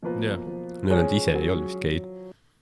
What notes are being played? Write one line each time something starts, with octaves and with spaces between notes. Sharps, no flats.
B2 F3 A#3 F4 B4
F3
G#3 C#4 G#4 C#5
F#3